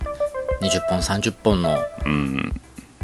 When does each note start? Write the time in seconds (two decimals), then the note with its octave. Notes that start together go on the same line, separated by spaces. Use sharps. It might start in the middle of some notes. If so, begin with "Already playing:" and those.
0.06 D5
0.20 D5
0.34 C5
0.48 C5
0.62 E5
1.64 E5
1.75 D5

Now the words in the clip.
20本30本のうん。